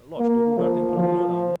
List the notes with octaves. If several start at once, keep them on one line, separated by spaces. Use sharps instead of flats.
A#3
F3
F3